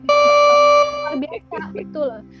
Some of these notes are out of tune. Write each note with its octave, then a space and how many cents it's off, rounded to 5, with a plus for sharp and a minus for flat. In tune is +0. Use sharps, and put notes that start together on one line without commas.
D5 -5